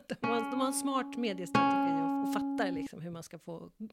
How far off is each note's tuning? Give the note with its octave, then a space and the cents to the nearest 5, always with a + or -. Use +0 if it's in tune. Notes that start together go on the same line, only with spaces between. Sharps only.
C#4 +15
C#4 +0